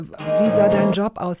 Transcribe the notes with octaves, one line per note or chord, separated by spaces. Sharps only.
D#3 G#3 A#3 D#4
A2 D#3 F3 G#3
D3 E3 A#3 C#4